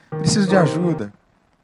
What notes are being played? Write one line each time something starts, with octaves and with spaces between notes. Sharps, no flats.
D#3
A#3 D#4 G4 C5
D#3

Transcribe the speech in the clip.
preciso de ajuda.